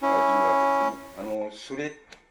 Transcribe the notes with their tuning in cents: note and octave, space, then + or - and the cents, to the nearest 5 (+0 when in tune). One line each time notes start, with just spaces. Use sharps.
C#4 +0 E4 -10